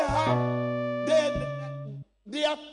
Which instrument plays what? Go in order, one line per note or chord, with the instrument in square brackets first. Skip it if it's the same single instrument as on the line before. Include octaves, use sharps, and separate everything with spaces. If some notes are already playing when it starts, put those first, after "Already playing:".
Already playing: [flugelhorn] C#5
[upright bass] A2
[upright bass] B2 [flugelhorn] D5
[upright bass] C#3